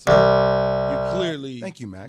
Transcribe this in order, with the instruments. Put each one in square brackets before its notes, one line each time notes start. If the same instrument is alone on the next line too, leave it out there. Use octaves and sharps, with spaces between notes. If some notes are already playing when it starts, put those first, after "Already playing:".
[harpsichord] C2